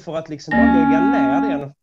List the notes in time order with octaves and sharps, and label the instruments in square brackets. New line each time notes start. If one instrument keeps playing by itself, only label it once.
[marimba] D2 A#3 A#6 [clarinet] C#4